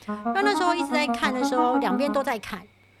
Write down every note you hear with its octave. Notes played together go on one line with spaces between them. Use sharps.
G#3
A#3
C#4
D#4
D#4
C#4
B3
A#3
G#3
C#4
D#4
C#4
B3
G#3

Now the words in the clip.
那那时候一直在看的时候，两边都在看，